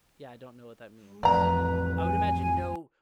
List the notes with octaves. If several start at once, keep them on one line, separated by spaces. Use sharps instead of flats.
A1 F2 B4 D5 A#5
G#5